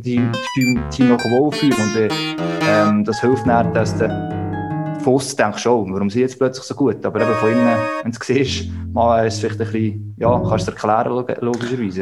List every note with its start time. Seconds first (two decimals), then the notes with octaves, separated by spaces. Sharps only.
0.17 A#2
0.34 C5
0.47 B5
0.61 D7
0.76 D2
1.01 B3
1.19 G5
1.52 A3
1.71 F4
2.10 D#3
2.38 E2
2.61 D#3
3.12 G#5
3.32 A2
3.45 F1
3.64 E3
3.79 G1
3.93 D#4
4.10 F#5
4.30 G1
4.53 G#5
4.70 D#3
4.86 D4
7.18 D#4 C#5 D#5 D#6
8.46 F2 A3
9.30 G#2
10.23 G#1 G2 A#2 E3 F#3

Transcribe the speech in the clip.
Team, Team, Team noch wohlfühlen. Und äh, ähm, das hilft dann, dass der Voss denkt schon, warum sind jetzt plötzlich so gut? Aber eben von innen, wenn du es siehst, mal ist es vielleicht ein bisschen, ja, kannst du es erklären, log- logischerweise.